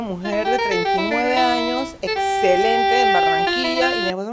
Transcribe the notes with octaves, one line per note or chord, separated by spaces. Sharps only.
F4
E4
G4
A#4
A4
G4
E4
D4
D4
E4
A4
G4
F4
E4
E4
F4